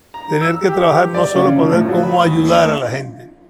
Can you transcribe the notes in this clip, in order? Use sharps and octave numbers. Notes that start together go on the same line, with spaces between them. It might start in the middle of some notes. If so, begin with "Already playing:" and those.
A#5
E6
G4
D5
C#3
F3
A2
F#3
B5
D#2
A3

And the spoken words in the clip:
tener que trabajar no solo por ver cómo ayudar a la gente,